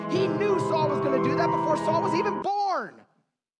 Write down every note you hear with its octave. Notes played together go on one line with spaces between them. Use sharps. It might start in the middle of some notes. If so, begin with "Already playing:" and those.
Already playing: E3 G#3 C6
C3
C3
B5
C3 C6
C3
C#6
E3
C#6
C6
C3
A#5
C3 B5
G#3
A#5
C3
B5
G#3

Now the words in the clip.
He knew Saul was going to do that before Saul was even born.